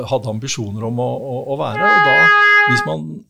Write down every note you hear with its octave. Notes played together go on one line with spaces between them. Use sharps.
G#4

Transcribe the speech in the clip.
hadde ambisjoner om å, å, å være. Og da, hvis man,